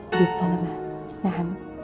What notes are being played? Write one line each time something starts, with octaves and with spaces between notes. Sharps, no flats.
F#4 A4 F#5 A#5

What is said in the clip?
بالظلمة نعم